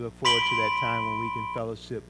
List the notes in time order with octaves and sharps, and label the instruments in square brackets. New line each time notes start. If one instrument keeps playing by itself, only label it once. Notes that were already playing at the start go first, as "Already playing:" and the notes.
[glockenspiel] B5 C6 B6 D7 F#7 G7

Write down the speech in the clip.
look forward to that time when we can fellowship